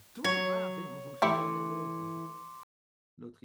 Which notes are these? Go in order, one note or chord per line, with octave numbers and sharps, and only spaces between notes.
F#3 C#5
E3 A3 E4 G4 C6 D6 C#7